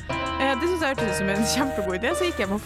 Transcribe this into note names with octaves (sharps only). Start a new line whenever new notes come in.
C4 E4
D#3
D5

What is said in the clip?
Eh, Det synes jeg hørtes ut som en kjempegod idé, så gikk jeg med og